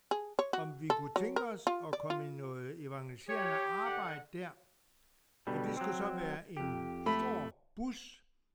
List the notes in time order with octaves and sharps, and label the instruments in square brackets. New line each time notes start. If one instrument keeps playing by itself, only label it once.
[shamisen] G#4
C#5
F#4
A4
F#3
A#4
F4
D5
F4
[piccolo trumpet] G4 [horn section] C#5
[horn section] D3 F#5
[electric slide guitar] B2 D3 G3
F#3 C4
F2 G4
[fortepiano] A3 B5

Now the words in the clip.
om vi kunne tænke os at komme i noget evangeliserende arbejde der. Og det skulle så være en stor bus,